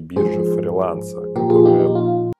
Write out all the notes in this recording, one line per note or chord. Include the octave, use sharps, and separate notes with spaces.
G#2 F3 G#4 C5
A#2 F3 G4 A#4
F4 G#4
D#4 G4
D#4
F4